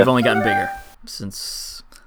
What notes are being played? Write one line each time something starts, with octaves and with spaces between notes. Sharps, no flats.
F5
G4
F#5
D5
G5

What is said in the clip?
you've only gotten bigger since